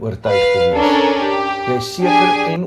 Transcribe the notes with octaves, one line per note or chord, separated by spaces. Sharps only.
B4 F5
C#4 D4 A4 A#4
G4
D4 G4 G#4 G#5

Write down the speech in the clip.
oortuig te wees. Jy is seker en